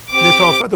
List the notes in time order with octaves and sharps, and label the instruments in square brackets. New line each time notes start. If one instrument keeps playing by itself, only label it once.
[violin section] C4 G4 D6